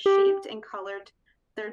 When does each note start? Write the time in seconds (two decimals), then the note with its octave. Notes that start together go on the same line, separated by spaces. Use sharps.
0.06 G4